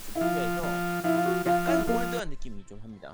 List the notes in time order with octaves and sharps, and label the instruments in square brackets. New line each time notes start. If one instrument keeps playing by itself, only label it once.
[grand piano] E4
[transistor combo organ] F3 [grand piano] F4
[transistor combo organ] F3
[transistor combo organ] F3 [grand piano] E4
[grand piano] F4
F#4
[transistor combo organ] F3 [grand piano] F4
[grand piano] E4
[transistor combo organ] F3 [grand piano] A#3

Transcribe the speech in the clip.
좀 필요해서 약간 old한 느낌이 좀 합니다.